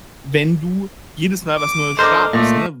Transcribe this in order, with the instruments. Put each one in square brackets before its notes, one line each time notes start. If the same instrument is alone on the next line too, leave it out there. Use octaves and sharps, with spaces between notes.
[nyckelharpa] D6
[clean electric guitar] D4 A#4 C5 [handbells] A4 D6 [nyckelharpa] D#5
[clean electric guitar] A#2 [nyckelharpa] A3 [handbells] D#5 D6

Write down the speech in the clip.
wenn du jedes Mal was Neues startest, ne?